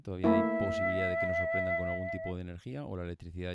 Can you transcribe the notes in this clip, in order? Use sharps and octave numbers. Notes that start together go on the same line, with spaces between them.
A3 A#3 E4 E5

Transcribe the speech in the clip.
¿Todavía hay posibilidad de que nos sorprendan con algún tipo de energía o la electricidad